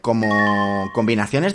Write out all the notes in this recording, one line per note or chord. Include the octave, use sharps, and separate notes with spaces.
A#6
C#6
A6
C6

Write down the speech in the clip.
como combinaciones